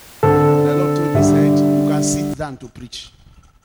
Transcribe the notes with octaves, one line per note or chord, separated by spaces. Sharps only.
D3 C4 A4
D3 G3 D4 E5